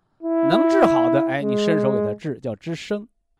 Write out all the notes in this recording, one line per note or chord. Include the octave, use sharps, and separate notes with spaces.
E4
G#3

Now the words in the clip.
能治好的，哎，你伸手给他治，叫知生。